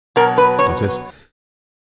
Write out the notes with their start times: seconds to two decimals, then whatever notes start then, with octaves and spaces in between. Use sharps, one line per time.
0.16 B2 F#3 A#4
0.38 B4
0.59 C#5